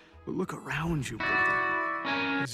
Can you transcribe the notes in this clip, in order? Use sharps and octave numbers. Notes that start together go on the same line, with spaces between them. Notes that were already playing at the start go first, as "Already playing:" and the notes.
E4 F#4 D5
C#4 A#4 G#5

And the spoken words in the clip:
But look around you, brother. Is